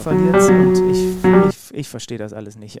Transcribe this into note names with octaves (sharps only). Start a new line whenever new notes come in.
F#3
G3
F#3
F#3
F#3
G3